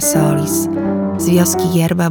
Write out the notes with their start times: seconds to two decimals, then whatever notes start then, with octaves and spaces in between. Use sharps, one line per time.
0.02 D4
0.13 G3 E4
0.31 G2
0.49 E3
0.66 G2
0.76 C#4
0.83 G3 D4
1.02 F#2
1.18 E3
1.37 F#2
1.53 F#3 F#4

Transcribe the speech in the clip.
Solis z wioski Yerba